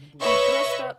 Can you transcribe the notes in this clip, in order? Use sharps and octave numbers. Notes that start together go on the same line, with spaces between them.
B4 C#5 D#5 E5 C#6